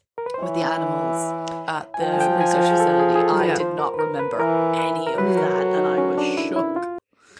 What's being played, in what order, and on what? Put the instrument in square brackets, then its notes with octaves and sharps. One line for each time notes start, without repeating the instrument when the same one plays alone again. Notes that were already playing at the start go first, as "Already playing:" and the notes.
[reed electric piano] A#4
B4
C5
[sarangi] E3 [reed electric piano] C#5
[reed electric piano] G#5
[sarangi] F3 [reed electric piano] G5
[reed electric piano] G#5
G5
G#5
G#4
A4
G#4
G#4
A4
B4
C5
A#4
B4
A#4
B4
[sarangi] E3 [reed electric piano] A#4
[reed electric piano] B4
A#4
[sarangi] F#3 [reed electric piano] B4
[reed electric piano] A#4
A4
D#4
C#4
D4
E4
E4
F4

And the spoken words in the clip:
with the animals at the research great? facility, I Yeah. did not remember any of that, and I was shook.